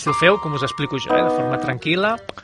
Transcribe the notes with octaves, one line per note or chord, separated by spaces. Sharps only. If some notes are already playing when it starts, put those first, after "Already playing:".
A#5 C6 D6
B3 D#4